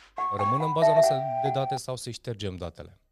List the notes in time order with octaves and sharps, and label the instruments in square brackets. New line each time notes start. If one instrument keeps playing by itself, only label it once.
[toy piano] F#5 [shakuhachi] C#6
[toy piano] G5 [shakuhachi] C#6
[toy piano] F#5 [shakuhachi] B5
[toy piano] E5 [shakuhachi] A5
[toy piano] E5
[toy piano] F#5 [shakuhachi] G5
[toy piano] F#5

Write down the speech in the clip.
rămână în baza noastră de date sau să ștergem datele.